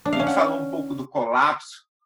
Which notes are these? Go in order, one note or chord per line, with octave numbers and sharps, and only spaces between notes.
D4
F5
C#4
F#5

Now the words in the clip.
A gente falou um pouco do colapso